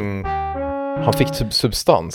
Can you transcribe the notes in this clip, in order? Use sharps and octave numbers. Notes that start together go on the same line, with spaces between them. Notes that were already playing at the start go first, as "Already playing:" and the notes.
D#2 G4
C#4
D#3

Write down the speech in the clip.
mm. Han fick sub substans,